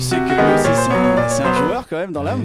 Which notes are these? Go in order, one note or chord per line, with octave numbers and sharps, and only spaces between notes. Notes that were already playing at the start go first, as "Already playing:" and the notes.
C3 F#4
F#4
D#3 G#3 B3
G4
A#2 C#5
C5
F#3 B3 C#5
C#5
A#2 D5
C#5
F#3 B3 C5
B4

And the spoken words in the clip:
sais que lui aussi c'est un, c'est un joueur quand même dans l'âme.